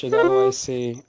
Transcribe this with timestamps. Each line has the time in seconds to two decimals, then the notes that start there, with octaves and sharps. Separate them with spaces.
0.12 A4
0.18 A#4
0.23 F4
0.29 G4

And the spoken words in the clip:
llegado a ese,